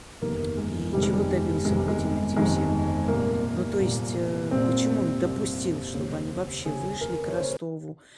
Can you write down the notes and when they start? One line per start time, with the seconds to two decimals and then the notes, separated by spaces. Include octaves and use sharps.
0.22 G1 F2 C3 D#3 A#3
0.57 G#3
0.93 G1 F2 C3 D#3 G3
1.03 G#3
1.12 G3
1.65 G1 F2 C3 D#3 G#3
1.77 G3
1.88 G#3
2.36 G1 F2 C3 D#3 G#3
3.08 C2 A#2 A#3
3.80 C2 A#2
4.51 C2 A#2 C4
5.23 C2 A#2
5.94 D#2 C#3
6.66 D#2 C#3 G#4
7.01 A#4
7.30 C#5
7.37 C#3 C5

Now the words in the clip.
и чего добился Путин этим всем. Ну, то есть, э, почему он допустил, чтобы они вообще вышли к Ростову,